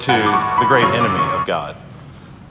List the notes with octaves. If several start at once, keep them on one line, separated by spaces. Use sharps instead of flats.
G2 E3 F#5
D6
C#6
B5
F#2 C#3 F#3 C#6
D6
C#6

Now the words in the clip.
to the great enemy of God.